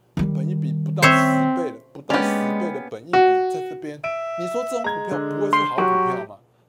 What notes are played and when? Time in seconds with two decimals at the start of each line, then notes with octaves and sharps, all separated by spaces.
0.17 D#3 G3
1.02 C4 C5 C#5 E5
2.10 G#3 A#3 B3 C#4 G4 B4 D5
3.13 F#4
4.04 E5 D7
4.84 G#3 A#5 G#6
5.12 D3
5.53 C6
5.78 F#3 F#4 G4